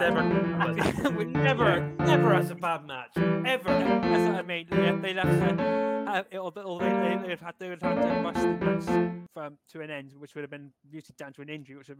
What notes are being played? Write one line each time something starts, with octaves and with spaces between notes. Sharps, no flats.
G3 A#3
F3 A3
E3 G3
E3
E3
E3
D3
D3 F3
D3
D3 F3
E3 G3
A3 C#4
G3 A#3
F3 A3
E3 G3
D3 F3
E3 G3
A3 C#4
G3 A#3
A3 C#4
A#3 D4
A3 C#4
F3 A3
E3 G3
F3 A3